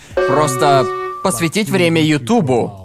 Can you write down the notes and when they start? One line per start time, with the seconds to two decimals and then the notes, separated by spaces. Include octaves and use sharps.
0.17 F#4 C#5 D6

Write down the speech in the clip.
просто посвятить время Ютубу.